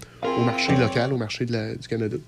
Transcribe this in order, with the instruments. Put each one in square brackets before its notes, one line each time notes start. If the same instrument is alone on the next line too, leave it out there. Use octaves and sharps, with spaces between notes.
[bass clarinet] C4 [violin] E4 F4 [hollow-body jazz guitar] G#4 A#4 F5
[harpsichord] E2 D3 G4 [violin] C#5 D5